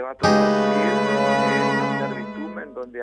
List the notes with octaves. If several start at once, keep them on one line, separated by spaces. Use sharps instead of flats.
C#3 G#3 A3 D#4 G4 B4